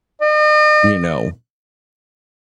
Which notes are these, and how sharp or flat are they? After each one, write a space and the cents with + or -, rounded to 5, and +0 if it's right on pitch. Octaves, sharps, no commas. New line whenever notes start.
D#5 -45